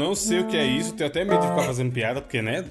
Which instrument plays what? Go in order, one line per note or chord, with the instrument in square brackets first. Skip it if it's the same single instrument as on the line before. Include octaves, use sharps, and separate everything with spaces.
[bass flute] A3
[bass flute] F3 [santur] A4 D#5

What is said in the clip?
não sei o que é isso, tenho até medo de ficar fazendo piada, porque, né,